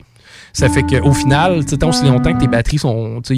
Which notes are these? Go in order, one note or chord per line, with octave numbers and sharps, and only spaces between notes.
E2 F#3 D4
G1 C3 C#4
B3
C#3
A#2 G3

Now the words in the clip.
Ça fait qu'au final, tu sais, tant aussi longtemps que tes batteries sont, tu sais,